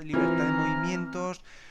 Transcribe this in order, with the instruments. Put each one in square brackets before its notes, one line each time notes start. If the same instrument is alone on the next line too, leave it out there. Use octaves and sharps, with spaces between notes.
[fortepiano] E3 F3 [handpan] C4 [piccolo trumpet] A#5 [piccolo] F6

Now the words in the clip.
libertad de movimientos